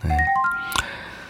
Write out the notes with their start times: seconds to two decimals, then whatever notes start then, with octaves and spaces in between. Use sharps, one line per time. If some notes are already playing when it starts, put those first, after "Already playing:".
0.10 F#5
0.19 A#6
0.27 G5
0.36 C6
0.44 F6